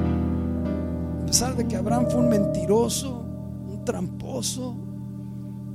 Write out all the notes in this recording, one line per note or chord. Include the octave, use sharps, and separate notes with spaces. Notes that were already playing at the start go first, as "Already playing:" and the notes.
Already playing: D4 D#4 F5
C4
F3 D#5
F3
D#3
A#3
D#3 D5
D#5
D5
D#5
D#3 D5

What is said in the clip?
A pesar de que Abraham fue un mentiroso, un tramposo,